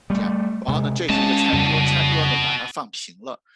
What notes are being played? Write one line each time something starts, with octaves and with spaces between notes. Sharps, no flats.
G3 A3
C3 G#3
B2 G#3 C#4 A5
F2 C#3 G3